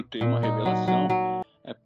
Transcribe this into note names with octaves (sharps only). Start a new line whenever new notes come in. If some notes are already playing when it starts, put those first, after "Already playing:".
A#2
D#4
F#3
F#3
F#3